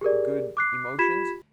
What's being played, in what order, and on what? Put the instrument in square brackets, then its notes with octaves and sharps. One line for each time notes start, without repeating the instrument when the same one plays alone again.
[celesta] G4 G#4 A#4 D5
D6 F#6 C7
F4 G4 B5 G#6 B6 E7